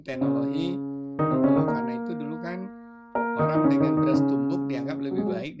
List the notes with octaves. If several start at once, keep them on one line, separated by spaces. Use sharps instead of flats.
C4
C#3 C#4
D#3 D#4
C3 C4
C#3 C#4
D#3 D#4
A#3 A#4
A#3 A#4
D#3 D#4
D#4
C#3 C#4
D#3 D#4
D#3 D#4
C#3 C#4
F#3
G#3
F#3